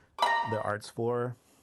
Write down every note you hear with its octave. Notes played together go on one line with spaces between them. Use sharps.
A#5 B5 D6